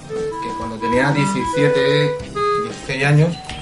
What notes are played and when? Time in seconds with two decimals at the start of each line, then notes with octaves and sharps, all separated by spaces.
0.09 A4
0.32 E4
0.81 E4
0.96 D#4
1.15 G3
1.39 E4
1.54 B4
2.36 G#4